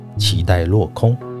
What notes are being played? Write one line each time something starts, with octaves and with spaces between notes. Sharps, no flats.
G#2
F2
F2